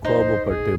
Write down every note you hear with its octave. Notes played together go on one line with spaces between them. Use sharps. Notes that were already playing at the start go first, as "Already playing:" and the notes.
D#4 C5 D#5
G4
G#4